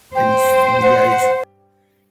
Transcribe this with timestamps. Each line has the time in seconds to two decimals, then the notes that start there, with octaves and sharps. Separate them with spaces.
0.15 C5 G5
0.82 F#5